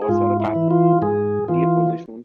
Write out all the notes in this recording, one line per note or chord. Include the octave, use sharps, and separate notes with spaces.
G#4
G#2 F4
E4
E3
F4
G#2 G#4
E3 F4